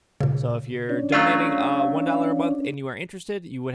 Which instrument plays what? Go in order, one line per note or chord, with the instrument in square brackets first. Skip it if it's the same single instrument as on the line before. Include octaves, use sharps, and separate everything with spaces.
[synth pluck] A#2 C#3
[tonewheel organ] C#4 D4
[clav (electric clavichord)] F#3 A3 F4 [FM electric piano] F5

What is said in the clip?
So if you're donating uh one dollar a month and you are interested, you would